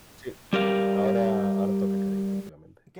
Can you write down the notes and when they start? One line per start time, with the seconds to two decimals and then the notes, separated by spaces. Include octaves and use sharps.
0.53 G3 G4 A#4 F5